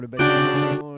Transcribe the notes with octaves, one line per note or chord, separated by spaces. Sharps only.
C#3 D4 F#4 D5 G5